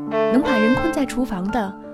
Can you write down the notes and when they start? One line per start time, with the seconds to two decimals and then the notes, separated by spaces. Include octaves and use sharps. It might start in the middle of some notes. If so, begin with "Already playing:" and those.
0.12 A3
0.46 C5